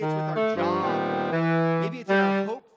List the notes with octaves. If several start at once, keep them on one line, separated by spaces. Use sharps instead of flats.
D#3
A3
G2 F3
A#2 D#3 G3 B3 C4
E3
G3